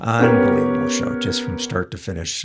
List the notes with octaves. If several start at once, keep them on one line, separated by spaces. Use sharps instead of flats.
B3 C#4 G4 A#4 C#5